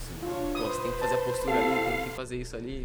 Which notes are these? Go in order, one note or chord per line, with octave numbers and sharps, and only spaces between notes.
D4 F4 C#5
B4 C5 D#6
A5
C4 E4 G4 A4 F5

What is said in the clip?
Tá, pô, você tem que fazer a postura ali, tem que fazer isso ali.